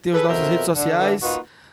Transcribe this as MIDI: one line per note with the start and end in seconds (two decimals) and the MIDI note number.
0.14 0.23 68
0.14 0.23 69
0.14 0.23 71
0.28 0.64 41
0.28 0.64 47
0.28 0.64 70
0.28 0.64 72
0.28 0.64 76
0.75 0.97 50
0.99 1.13 50
0.99 1.13 52
1.22 1.38 58
1.22 1.38 63
1.22 1.38 65
1.22 1.38 66
1.22 1.38 71